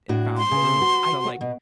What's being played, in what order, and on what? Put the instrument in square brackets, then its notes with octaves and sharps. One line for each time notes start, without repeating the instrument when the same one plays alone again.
[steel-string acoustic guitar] A2 D4 F#4
[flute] C6
[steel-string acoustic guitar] C#3 B4
F#4
B2